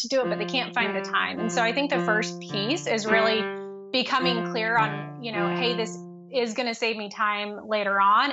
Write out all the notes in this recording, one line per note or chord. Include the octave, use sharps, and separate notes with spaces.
F3
G3
F3
F3
D3
G3
F3
D3
F3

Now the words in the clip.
to do it, but they can't find the time. And so I think the first piece is really becoming clear on, you know, hey, this is going to save me time later on.